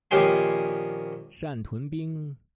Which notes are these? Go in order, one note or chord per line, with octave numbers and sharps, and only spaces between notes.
A#1 D#3 C#4 G4 G#5 C6